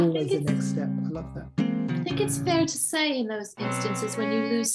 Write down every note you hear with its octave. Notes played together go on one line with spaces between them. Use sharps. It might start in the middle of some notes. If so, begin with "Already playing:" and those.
C#3 G3 C4
C2
E3 G#3 A#3 C4
C3 D#3 F3 B3
D#1 A1 C#3
B2 F#3 C4
C#4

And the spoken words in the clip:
always a next step. I love that. I think it's fair to say in those instances when you lose